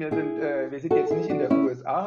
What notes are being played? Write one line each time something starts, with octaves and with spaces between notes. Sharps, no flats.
E4 G#4
F#4 A4
E4 G#4
D4 F#4
C#4 E4